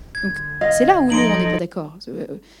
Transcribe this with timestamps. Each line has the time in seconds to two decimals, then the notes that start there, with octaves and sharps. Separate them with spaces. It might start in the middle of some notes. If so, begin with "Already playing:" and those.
0.15 D3 G#6
0.61 D#5 F5
1.10 F3 D#4 A4 C6 D7 F#7